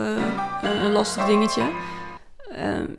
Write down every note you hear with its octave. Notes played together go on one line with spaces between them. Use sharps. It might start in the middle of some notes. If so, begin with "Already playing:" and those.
B1 C#3 G3 B3 D5
G5 D6
F#1 G#3 F5 G#6 F#7
C5 D5 E5 G5 C#6
G#1 F3 B5 D#7